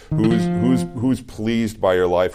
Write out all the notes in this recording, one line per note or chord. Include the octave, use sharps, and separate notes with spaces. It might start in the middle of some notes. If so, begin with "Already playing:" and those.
D#3
D#3
F3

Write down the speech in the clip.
Who's who's who's pleased by your life?